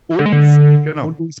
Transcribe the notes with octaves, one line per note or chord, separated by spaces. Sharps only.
D3
G#3
D3